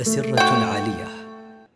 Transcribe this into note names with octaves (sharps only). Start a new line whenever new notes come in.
A3
F#4 G5